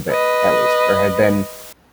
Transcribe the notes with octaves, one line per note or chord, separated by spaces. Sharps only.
B4 D#5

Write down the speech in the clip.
bit at least, or had been.